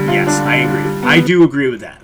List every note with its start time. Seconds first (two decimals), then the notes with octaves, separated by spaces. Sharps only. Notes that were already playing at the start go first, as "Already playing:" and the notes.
Already playing: D3 G3
0.08 F4
0.27 D4
0.45 D3
0.65 G3
0.84 G3
1.03 B3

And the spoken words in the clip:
Yes, I agree. I do agree with that.